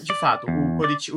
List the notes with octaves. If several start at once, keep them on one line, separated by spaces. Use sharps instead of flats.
D5
E2
D5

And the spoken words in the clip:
de fato, o, Coritiba,